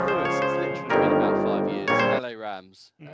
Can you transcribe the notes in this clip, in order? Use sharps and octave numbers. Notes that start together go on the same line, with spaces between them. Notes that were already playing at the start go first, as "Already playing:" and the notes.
Already playing: C#2 C#3 F3
C5
C#5
C5
G1 F2 D#3 G3 A#3 A#4
A#1 A#2 G3 A#3 C#5
C5